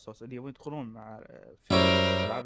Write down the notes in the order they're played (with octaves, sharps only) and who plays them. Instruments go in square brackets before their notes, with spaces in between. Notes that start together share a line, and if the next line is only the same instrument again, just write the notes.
[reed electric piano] F#2 C#5 [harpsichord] G3 E4 G4 [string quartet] A#4 C5